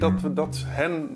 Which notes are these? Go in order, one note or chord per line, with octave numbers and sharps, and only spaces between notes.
F#2
C#3 F#3
D#2 C3